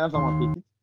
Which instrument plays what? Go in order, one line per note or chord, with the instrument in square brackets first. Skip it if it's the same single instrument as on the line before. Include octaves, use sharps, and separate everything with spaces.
[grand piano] D#2 C6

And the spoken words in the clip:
her zaman tehdit.